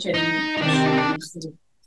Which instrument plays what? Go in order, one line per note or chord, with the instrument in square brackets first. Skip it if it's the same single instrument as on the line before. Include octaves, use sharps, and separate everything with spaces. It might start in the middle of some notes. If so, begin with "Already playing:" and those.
[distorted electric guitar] D#4
D#4
[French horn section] C3 D#3 [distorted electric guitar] D4
[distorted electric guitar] C4
D4
C4
D4